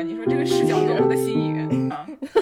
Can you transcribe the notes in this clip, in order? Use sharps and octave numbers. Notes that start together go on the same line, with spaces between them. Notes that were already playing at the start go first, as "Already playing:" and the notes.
Already playing: E4
C3 F4 G4
F4 G4
D#3
F#4 G#4
C3 G4 A4
D#3
C3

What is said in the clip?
你说这个视角多么的新颖啊！